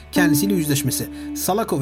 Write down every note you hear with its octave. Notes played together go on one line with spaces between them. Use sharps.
D4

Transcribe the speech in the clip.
kendisiyle yüzleşmesi. Salako